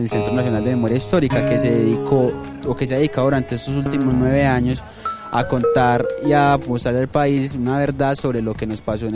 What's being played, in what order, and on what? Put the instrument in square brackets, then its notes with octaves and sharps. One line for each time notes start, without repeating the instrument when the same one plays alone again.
[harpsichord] G#2
[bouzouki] C#3 G#3
[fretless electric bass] C#3
D2
[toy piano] E6
C#5
A#4
C5
E4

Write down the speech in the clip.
el Centro Nacional de Memoria Histórica que se dedicó o que se ha dedicado durante estos últimos nueve años a contar y a mostrar al país una verdad sobre lo que nos pasó en